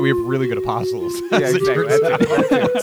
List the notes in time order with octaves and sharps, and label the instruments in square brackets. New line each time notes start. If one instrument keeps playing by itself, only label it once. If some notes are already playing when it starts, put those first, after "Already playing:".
Already playing: [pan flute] F4
F#4
F4
F#4
F#4
G4
G#4
A4
B4
A#4
A#4
C5
B4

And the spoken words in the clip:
we have really good apostles. yeah as it exactly. That's it. That's it.